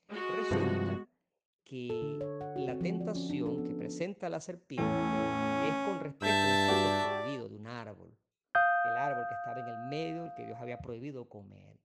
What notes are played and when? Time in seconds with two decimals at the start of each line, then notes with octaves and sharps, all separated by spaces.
0.10 G#3 F#4
0.51 G2 C3 F3
1.90 A4
2.02 D3
2.21 C#5
2.41 F#5
2.56 F#4
2.68 C4
2.81 F3
3.01 D5
3.15 C#4
3.30 D4
3.46 A4
3.58 B3
4.78 E2 A2 C#4 A4
6.22 G2 E5 A5 G6
6.68 F#4 G4 D5
8.55 F5 D#6 G6